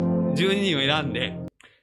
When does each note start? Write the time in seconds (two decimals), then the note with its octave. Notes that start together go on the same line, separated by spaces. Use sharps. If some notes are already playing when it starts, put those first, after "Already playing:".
Already playing: G2 F3 A3 C4
0.74 F2 C3 D#3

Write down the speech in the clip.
12人を選んで、